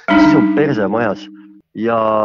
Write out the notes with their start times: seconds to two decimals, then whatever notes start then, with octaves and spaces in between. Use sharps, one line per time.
0.08 G3 G#3 D4 D#4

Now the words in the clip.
siis on perse majas. ja,